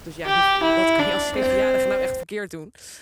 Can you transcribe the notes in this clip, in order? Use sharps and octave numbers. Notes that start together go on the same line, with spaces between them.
G4
E4
D4
C4